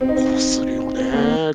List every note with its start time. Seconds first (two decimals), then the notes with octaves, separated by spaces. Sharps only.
0.01 C4
0.08 D#4
0.16 C4
0.98 C4
1.13 A#3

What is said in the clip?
こするよね。